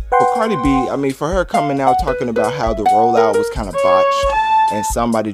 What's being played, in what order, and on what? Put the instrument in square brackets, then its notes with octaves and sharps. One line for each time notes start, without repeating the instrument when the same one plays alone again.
[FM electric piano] B4 F#5 G5 C6
[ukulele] F5
F#5
B4
B4
E5
F#5
A#4
A#4
[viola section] C#5
A5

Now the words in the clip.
for Cardi B, I mean, for her coming out talking about how the rollout was kind of botched, and somebody